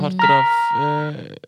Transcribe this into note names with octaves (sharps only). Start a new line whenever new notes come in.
A#5 F6 B6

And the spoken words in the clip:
partur af uh,